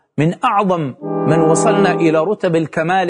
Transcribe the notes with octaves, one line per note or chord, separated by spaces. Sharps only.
E3 G#3 D4 D#4 G4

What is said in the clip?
من أعظم من وصلنا إلى رتب الكمال